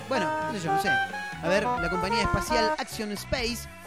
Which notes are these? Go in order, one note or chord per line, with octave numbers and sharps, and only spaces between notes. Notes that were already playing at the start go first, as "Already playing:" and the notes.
D#4
G4
G5
G#5
D4
B3
F5
A4
A#4
F4
D#4